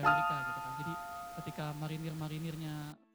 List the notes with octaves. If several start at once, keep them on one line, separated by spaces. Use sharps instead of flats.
F5 A5 D#6 F6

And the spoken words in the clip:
Amerika gitu kan. Jadi ketika marinir-marinirnya